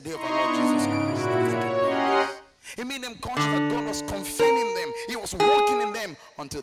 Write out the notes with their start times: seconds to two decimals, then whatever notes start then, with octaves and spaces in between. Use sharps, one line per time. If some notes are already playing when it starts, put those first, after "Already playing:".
0.10 D#4 E4 D#5 A#5 C6 C#6
0.40 B3 D4
0.69 G#2 C#3 D7
1.05 A#2 E4 F#4
1.43 C#5
1.78 C#4 G4 D#5 F#5 A#5 C6
3.37 D3
4.39 A#4
5.40 G#4